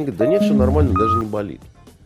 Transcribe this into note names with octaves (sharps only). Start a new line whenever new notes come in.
D#5
G#3
E2
F#2
D#6